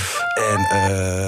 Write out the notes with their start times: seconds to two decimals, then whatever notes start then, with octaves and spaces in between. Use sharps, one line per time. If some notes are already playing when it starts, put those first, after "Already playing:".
0.15 D5
0.19 F5
0.38 D5
0.57 A5